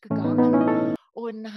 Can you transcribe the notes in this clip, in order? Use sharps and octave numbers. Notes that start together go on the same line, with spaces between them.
A2 E3 A3 C#4
B3 D#4
B3 D#4
C#4 E4
D#5
A4 C#5